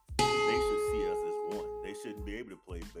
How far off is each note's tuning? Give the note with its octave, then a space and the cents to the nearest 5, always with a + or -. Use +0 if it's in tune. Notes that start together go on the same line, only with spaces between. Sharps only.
G#4 +20